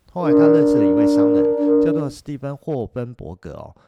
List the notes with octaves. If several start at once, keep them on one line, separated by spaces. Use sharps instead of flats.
D4 A#4